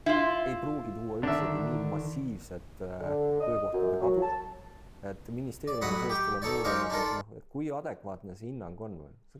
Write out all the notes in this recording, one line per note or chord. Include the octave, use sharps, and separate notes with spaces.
E4 F4
D3 D#3 D4 E5
D3
D#5
F#2
F#3
A5
D5
A1 F#3 D#5 F#5 B5 D#6
G4 G5
D#4 A4 C#5 D5
G#3 C4 C#4 D#4 G4 F5
D4 D#4 F4 A4 A#4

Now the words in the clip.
ei pruugi tuua üldsegi nii massiivset äh, töökohtade kadu. et ministeeriumi sees oleme uurinud, et noh, et kui adekvaatne see hinnang on või, see